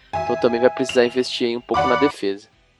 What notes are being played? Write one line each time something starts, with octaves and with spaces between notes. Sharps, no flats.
E5 G#5
F7
D5 F#5 B5 D6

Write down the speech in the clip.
então também vai precisar investir um pouco na defesa.